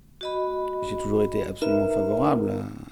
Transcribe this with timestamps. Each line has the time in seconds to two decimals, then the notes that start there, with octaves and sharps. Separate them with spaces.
0.21 F#4 D#5 B5
1.62 D#4 A#4 B4 E5